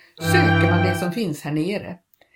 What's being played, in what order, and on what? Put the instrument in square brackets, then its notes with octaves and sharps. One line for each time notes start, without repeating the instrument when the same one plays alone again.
[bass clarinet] G2 [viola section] E3 G5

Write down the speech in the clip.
söker man det som finns här nere.